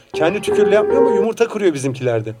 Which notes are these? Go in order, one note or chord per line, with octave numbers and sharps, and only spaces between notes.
G4
G#4
G4
A#4